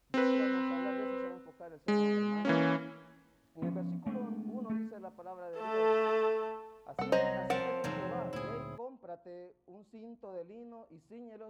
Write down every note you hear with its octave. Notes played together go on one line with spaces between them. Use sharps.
C4 B4
G#3
E3 A#3 C#4
F3 B3 C#4
G#3 A3 B3 D4
A3
A3 A4
C2 A4 F#5
F#3 C5 D#5 A#5
F3 C4 A#4 F#5 A5
F1 G#2 E3 F#3 C4
D2 A#2 E4 G#4